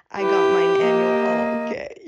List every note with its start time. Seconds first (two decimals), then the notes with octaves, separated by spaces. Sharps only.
0.19 E4 G4 B4
0.79 A#3 D#5